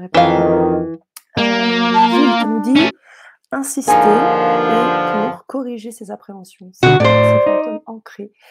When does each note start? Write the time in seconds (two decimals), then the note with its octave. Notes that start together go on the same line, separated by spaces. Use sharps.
0.14 F2 D#3 E3 F5
1.38 A#3
1.94 A5
2.11 F4
2.39 D4
2.76 A3 C#4
3.88 G2 D3 F3 A#3 D#4 G#4
6.83 B2 D3 F#4
7.00 A2 C5 D5
7.46 D#4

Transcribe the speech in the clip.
répondra. Euh, Gilles qui nous dit insister et pour corriger ces appréhensions, ces peurs, ces fantômes ancrés,